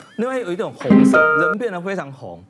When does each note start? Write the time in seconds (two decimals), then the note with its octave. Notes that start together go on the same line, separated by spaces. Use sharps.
0.90 G#3 C4 G4
1.14 A#4 D#5 D#6 F6